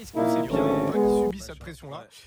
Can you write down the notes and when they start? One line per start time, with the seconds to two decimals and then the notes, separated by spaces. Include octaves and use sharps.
0.16 A#2 A#3 D#4 E4
0.51 G#1 D3 F3 A3 C#4
0.94 G#3 B3